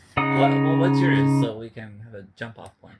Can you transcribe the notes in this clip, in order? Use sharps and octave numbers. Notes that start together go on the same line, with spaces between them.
C#3 D#4 F#5 D#6